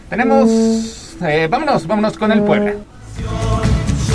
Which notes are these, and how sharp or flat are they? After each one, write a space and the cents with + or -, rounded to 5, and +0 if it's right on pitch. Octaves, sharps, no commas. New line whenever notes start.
A3 +35
E4 -15
G#3 -10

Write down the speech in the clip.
Tenemos, eh, vámonos, vámonos con el Puebla.